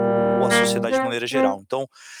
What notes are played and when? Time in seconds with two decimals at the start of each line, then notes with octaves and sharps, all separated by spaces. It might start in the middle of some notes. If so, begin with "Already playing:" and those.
Already playing: A#2 G3
0.49 A#3
0.90 C4
1.33 C4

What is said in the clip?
o, o a sociedade de maneira geral. Então,